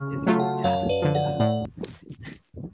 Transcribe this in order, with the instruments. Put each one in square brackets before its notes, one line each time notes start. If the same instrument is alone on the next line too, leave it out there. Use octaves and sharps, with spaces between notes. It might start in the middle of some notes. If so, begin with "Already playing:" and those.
Already playing: [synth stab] C#3 [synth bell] C#6 F6
[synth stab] F#3 A3 F4
[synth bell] F#5 A5
[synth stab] F#2 [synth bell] C#5 F5
[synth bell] B4 D5
[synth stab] D3 F3
[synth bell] D5 F#5
[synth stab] A2 [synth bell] D5 F#5